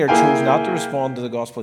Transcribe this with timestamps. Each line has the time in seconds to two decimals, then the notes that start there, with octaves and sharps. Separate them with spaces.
0.08 A#3 E4 G#4 F5 G5 G#5